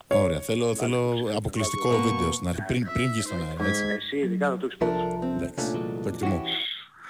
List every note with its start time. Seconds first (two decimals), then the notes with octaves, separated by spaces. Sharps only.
0.11 C#5
1.59 C#6
1.90 B2 A#3 B3
2.87 E5
3.28 C5
3.60 G#2 G#6 B6
4.23 F#3
4.81 C2 F3 D4 A4 A#4 E5
5.22 C4
5.58 C2 A#2 A3 C#4 D4
5.74 E3 F#3 G#3
6.23 E3 C#4 E4 F#4 G4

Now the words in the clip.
Ωραία, θέλω, θέλω ναι, αποκλειστικό ναι, βίντεο στην αρχή, ναι, πριν, ναι, πριν ναι, βγεις στον εννοείται. αέρα, έτσι. Εσύ ειδικά θα το έχεις πρώτος. Εντάξει, το εκτιμώ.